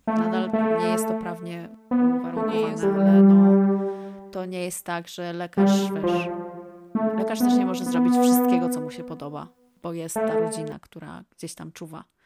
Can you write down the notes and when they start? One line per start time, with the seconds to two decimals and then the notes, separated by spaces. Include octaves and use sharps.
0.07 A3
0.53 A3
1.91 B3
2.36 A3
2.83 G3
5.57 G3
6.03 F3
6.95 A3
7.40 B3
7.86 B3
10.16 A3